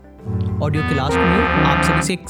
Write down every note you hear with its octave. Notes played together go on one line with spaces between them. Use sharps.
F#2 A2
E2 B3
D2 F3 C4 A#4
D#3 F#3 C#4